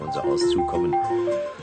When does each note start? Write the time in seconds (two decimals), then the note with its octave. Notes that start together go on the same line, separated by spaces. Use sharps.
0.07 G5
0.24 F4
0.41 F4
0.58 G5
0.76 F4
0.93 G5
1.10 F4
1.27 D5